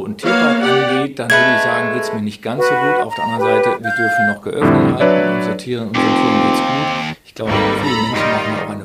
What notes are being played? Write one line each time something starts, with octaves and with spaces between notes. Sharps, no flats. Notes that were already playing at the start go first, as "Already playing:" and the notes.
A#3 B3 C#5 F5
G4 D5 F#5
G#3 A3 B4 G#6
F#4 B4
A#5
G4 B4
F5 G6
F2 A2 D3 G3 C4 E4
F#3 D4 B4 C#5 D5 E5
F1 D#2 C4 D6
G#1 D#2 G3 A#3 A4 B4
A4 A#5 B5
D#3 G3 D#4 F4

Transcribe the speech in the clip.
und Tierpark angeht, dann würde ich sagen, geht es mir nicht ganz so gut. Auf der anderen Seite, wir dürfen noch geöffnet halten. Unsere Tiere, unseren Tieren geht es gut. Ich glaube, vielen Menschen machen wir auch eine